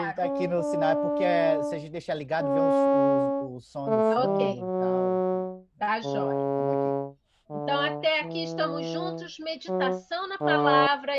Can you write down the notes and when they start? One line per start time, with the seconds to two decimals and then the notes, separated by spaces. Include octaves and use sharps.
0.23 C#4
0.60 D4
2.41 C#4
3.87 A3
4.23 G3
4.60 F#3
6.05 C#3
7.50 D3
8.23 E3
9.68 F#3
10.41 D3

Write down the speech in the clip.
gente tá aqui no sinal, porque se a gente deixar ligado, vê os, os, o som do tá fundo okay. e tal. Tá jóia. Estamos aqui. Então, até aqui estamos juntos, meditação na palavra